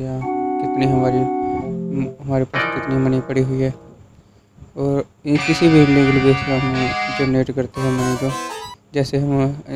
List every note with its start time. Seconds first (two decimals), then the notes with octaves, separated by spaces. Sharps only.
0.22 C4 D4 F#4 F#5
1.62 C3 F3 A3
2.54 A#1 E3 F3 D#4 D5 D#5
5.36 C#3 F#5 D6
6.75 G#3
7.75 G3 C4 C#6
7.98 E4 C5 F#5
8.15 D#4 D5
8.28 B3 E4 C5
8.49 G#4 A4 A#5
8.61 B5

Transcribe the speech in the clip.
या कितनी हमारी, हमारे पास कितनी मनी पड़ी हुई है। और किसी भी इलीगल वे से हम जनरेट करते हैं मनी को। जैसे हम